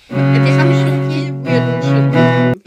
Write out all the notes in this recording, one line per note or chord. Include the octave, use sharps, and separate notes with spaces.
C#3 F#3
B2 E3
C#3
B2 E3